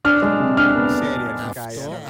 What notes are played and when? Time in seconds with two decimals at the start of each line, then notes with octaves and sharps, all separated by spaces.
0.05 D4 F6
0.22 G#3
0.40 C3
0.57 D4 F6
0.75 B3